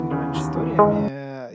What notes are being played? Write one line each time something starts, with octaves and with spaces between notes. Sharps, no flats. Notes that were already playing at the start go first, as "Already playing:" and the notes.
Already playing: D#2 E3 B3
C#3
D#2
E3
F#1 G#3